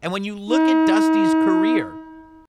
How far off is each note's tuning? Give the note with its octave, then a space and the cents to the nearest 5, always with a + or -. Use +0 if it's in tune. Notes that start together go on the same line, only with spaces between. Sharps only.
D#4 +40